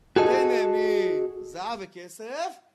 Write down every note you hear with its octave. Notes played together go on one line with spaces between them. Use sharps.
F#4 G#4 A4 D#5